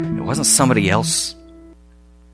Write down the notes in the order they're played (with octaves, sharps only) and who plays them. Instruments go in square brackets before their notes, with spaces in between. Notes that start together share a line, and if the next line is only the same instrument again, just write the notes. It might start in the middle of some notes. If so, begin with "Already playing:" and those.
Already playing: [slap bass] E3 [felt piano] E4
[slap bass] A3
A3
E3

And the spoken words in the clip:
It wasn't somebody else